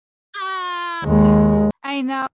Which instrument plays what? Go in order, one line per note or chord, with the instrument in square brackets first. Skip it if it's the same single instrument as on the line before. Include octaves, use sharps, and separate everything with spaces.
[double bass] D#2 G#3